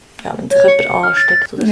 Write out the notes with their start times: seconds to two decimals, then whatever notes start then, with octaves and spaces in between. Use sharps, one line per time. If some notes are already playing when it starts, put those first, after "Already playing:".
0.51 C#5
0.68 C#7
1.03 F6
1.17 A6
1.29 A6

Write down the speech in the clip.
ja, wenn sich jemand ansteckt oder so.